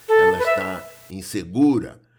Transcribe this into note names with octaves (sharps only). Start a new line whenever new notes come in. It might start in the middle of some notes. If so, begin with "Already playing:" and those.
A4
B4
E5